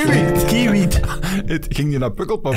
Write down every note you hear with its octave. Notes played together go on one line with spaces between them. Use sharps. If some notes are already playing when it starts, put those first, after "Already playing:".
D3 F3